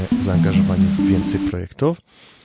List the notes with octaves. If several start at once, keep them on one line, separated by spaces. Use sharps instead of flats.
B3
E3
G3
G3
D4
D4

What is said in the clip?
zaangażowani w więcej projektów